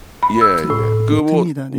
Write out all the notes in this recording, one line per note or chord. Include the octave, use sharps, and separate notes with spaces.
B5
E6
A2